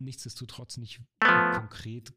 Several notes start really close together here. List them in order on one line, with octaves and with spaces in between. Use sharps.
A3 B3 F3